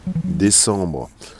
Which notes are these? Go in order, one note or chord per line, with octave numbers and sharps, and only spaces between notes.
F#3
E3
F#3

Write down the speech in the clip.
décembre